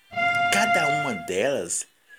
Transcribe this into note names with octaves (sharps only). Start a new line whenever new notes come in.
F5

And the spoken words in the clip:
cada uma delas